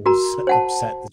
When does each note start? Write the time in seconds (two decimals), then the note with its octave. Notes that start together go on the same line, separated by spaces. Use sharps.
0.06 F#4 A#4 A#5
0.47 C5 F#5 A5